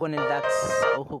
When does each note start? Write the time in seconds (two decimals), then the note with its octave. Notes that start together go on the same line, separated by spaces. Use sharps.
0.17 A#4 D5
0.43 C5 D#5
0.70 C5 D#5
0.82 A#4 D5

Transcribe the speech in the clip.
con el DAX, ojo